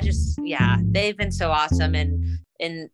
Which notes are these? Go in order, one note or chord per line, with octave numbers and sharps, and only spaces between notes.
E1 D2
D4
A1 G#2 F3
F1
E2 C4